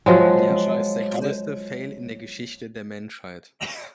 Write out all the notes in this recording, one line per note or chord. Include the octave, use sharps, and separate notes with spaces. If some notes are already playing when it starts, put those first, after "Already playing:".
F3 F#3 G#3